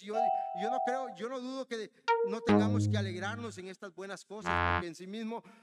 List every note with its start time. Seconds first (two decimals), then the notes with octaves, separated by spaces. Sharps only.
0.14 E5 F#5 G5
2.08 A#4
2.49 G#2
4.44 F2